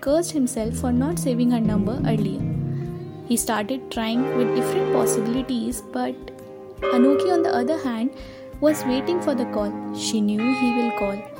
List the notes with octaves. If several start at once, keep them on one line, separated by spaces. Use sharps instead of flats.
E2
E3
F#1 A2 F3 F#3
D#3 G3 A3 C#4
G#2 C#3 E3 A#3
D#3 G#3 C4 G4 C5
G4 C#5 D5 D6 D#6
G#2
G#4